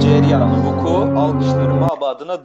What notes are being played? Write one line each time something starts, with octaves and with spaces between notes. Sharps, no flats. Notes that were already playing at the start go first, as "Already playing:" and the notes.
Already playing: F#2 C#3 A#3
C4
F2 C#3 C#4
C4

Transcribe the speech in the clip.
cereyanı, vuku, alkışları mabadına